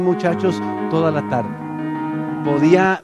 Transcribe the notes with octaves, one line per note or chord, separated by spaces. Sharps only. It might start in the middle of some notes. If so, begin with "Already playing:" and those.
Already playing: F#4
G#3
G#2
D#4
F#4
G#3
G#2
D#4
D#3
B3
D#3
D#4
D#3
B3
D#3
D#4
D#3